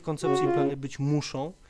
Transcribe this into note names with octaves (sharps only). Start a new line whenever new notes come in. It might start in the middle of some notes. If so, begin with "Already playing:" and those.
C#3 F#4
C#3
F4
C#3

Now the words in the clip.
koncepcje i plany być muszą.